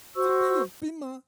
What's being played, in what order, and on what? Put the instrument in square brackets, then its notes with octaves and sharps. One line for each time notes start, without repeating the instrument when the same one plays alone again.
[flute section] F#4 C5 C#6 E6